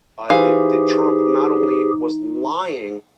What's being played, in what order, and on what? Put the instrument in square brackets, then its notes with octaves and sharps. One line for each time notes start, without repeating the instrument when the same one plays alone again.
[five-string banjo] E3 F5 [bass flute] D#4 [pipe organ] G4 G#4 [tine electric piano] B4 C5